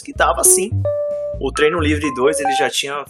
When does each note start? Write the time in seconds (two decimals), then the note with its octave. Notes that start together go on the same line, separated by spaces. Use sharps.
0.16 B1
0.45 F#4
0.72 G2
0.85 D5
1.34 A1
1.56 E6
1.78 F2
2.04 C6
2.25 C#5
2.45 G5